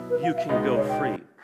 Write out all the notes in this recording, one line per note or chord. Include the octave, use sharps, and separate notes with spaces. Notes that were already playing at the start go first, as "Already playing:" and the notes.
Already playing: B2 F#3 B3 E4
B4
F5
E5
C#2 B2 G#3 B3 D#4 D#5
C#5
G5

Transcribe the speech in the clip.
You can go free.